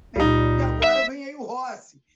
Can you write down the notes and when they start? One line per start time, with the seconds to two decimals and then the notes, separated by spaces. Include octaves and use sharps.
0.16 C#2 A#2 G3 D#4
0.83 E5